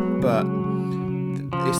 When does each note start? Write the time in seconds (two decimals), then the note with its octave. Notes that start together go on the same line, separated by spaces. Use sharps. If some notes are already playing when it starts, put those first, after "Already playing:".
Already playing: F#3 G#3 B3
0.19 C#3
0.64 C#3
1.08 C#3
1.53 C#3 F3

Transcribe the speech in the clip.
But it's